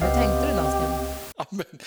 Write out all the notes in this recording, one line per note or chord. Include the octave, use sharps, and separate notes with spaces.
C#2 B3 C4 G4 D#5 F5